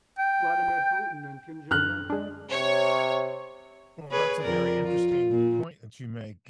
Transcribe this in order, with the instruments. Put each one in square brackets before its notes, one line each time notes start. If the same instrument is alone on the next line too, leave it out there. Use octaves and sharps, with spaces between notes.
[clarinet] G5
[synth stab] F#2 D3 [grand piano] F6 F#6
[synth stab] G#3 D4
[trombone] C3 [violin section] C#5
[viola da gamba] G#4 B4 C#5
F2 A#4 D5
F4
A#2